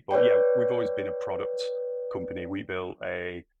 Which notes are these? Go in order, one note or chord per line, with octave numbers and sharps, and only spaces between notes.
B4 C#5 D5 G5